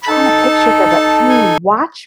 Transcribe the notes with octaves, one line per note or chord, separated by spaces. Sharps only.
B5
D#4 A4 A5
A5
G#5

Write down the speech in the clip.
trying to picture here, but hmm, watch